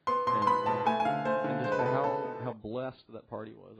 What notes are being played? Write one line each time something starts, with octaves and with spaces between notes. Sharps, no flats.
B3 C6
B2 C6
C6
B3 B5
B2 A5
A3 G#5
G#5
D3 F5
A3 C5
D3
G#3 C5
B4
A4
B2 B4
B2 A4
B3